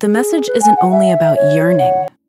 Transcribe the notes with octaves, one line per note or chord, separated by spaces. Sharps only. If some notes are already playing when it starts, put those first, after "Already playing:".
G#4
B4
G#5
F#5
E5
C#5
F#5